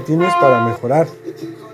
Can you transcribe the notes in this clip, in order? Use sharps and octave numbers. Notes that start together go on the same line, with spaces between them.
F4